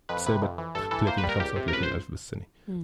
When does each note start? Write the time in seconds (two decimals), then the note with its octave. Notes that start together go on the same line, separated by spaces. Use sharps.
0.09 F2 B4
0.26 C3 B4
0.42 F2
0.58 E3
0.75 G2 A4
0.91 E3 A4
1.07 A#3 C5
1.18 B4
1.24 G3
1.29 A#4
1.40 C#2 G4
1.56 C3
1.68 A#4
1.73 C#2 B4
1.83 C5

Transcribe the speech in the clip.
ثابت 30 35 ألف بالسنة. مم.